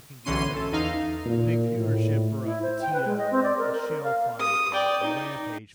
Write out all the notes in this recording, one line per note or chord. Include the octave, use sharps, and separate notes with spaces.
B1 D3 E3 C#4 C6 D#7
A4
E2 D#4 F5
A#2
A2
E4
C5
G5
B4
G#3
D#5
C4
D5
A#4
A#4
A#4
F5
D#6
D5 G5
D#4